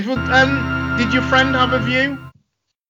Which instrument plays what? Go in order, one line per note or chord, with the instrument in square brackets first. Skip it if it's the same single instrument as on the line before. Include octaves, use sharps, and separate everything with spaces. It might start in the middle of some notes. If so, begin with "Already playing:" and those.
[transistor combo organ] E2 C3 F6